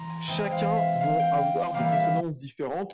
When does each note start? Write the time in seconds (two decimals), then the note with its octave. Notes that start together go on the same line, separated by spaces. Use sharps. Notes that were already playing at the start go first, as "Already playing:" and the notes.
Already playing: E3 A#5 C6
0.10 G#5
0.27 E3 G#3 C4 G5
0.52 F5
0.76 E5
1.01 F5
1.19 G5
1.74 E3 G3 A#3 F5
1.92 E5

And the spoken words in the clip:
Chacun vont avoir des consonances différentes.